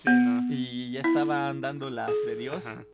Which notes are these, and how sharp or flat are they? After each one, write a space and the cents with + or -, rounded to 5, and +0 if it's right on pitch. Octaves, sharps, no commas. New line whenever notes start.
B3 +0
E4 +0
G#4 +35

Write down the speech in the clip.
Sí, no. Y ya estaban dando las de Dios.